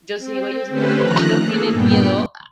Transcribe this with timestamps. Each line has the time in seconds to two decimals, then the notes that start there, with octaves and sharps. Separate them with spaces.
0.18 C4
0.69 D3 A3 C#4 G4 B4 C5
0.99 D#3 F3 A3 A#5 F#6
1.41 A#3 G#4 A4
1.71 G2 A#2 B3 G5